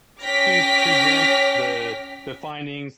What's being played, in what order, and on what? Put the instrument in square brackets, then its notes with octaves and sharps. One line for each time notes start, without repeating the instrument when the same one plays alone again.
[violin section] C#4 G5 D6 F6 A#6 B6